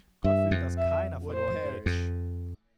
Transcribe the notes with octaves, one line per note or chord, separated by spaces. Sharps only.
G2 E5
F2
E5
C5
F2